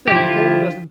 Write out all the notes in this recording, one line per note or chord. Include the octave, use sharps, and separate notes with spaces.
D3 F3 E4 F4 G4